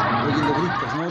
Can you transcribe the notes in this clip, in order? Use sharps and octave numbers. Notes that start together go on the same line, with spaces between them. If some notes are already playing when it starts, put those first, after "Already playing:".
Already playing: C2 G#2 C#6
A#2
C2
A#5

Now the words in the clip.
oyendo gritos, ¿no?